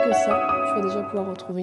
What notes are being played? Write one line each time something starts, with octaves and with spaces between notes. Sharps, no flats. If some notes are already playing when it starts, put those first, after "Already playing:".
Already playing: C#5 E5
F#5
D#6
D#6